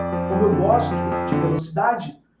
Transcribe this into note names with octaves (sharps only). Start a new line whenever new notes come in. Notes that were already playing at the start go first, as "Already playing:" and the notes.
Already playing: F2 D5
F3
F2
D3
F2
F3
F2
D3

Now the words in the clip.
Como eu gosto de velocidade,